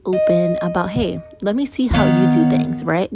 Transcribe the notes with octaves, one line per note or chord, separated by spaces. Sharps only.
D#5
D#3 B3 C#5 F5